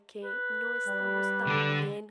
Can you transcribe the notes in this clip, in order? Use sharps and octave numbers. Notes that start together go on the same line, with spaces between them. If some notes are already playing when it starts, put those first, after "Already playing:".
B4
G3
D3 A4